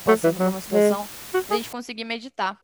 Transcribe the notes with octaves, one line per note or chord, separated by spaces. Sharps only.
A3
E3
F#3
G#3
F#4
G#4